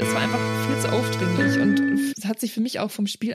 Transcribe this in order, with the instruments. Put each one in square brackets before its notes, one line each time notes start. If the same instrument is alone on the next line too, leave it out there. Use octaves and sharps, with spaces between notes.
[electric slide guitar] A2 [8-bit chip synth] A4 B4
[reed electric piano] C#4 A6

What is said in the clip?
Es war einfach viel zu aufdringlich und es hat sich für mich auch vom Spiel